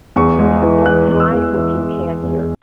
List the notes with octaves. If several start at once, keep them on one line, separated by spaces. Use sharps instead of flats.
E2 C#6
G#3
E3
E3 F#6
E2
E6
E2
E3
E2
E3
E2